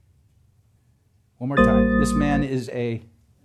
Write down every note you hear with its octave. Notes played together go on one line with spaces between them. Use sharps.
A1 G3 A#3 C5 D#6 A6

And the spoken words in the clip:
One more time. This man is a